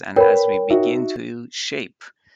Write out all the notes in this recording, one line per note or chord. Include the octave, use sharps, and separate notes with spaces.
A#4 B4 C#5 G5 B5
D#4 F#4 E5